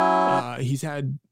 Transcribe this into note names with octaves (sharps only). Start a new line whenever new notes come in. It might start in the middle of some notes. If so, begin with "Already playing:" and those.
Already playing: F#3 C#4 E4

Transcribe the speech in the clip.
uh, he's had.